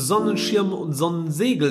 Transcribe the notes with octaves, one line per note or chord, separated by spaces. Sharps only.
F3 A3 D4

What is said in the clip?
Sonnenschirme und Sonnensegel.